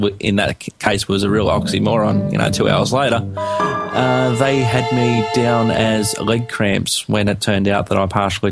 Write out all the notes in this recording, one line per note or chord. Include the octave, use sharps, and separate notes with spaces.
E2 D3
D3 F3 G3 A3
D3 G3
D1 F#2 D3 G#3
G2
D#5 B5
F#3 G#4 D6 G#6
A4 F5